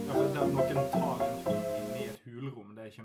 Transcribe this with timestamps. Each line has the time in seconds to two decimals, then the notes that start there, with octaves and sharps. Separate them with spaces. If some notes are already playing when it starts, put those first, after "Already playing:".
Already playing: G2 G3 A#3
0.13 E4 G4
0.40 F2 C3 G3 A#3 C#4 F4
0.57 C5 E5
0.75 C#5 F5
0.93 C3 F3 A#3 E5 G5
1.20 C#5 F5
1.45 G#2 F3 G#3 C5 E5
1.99 G#3